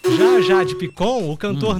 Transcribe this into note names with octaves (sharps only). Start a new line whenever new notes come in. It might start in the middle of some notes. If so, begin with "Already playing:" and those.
F#4
E4
F#4